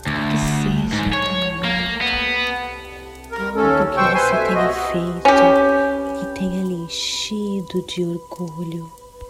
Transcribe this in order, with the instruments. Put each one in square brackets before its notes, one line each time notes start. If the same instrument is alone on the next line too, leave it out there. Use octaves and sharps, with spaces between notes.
[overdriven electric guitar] D2
G#2
C#5
A#3
B3
[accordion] A#4
D#2 C#4 A4
B2 C5 G5 C#6 E6
B4 C5 G#5 C6
B2 A3 E5 G#5
F#4 D#5
[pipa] C#4 G4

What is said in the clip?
que seja o momento. Algo que você tenha feito e que tenha lhe enchido de orgulho